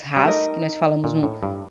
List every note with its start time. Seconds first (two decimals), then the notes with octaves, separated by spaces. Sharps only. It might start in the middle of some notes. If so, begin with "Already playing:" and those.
0.16 G3
0.25 A3 D#4 A#4 D#5
1.04 A#2
1.23 A2
1.43 G2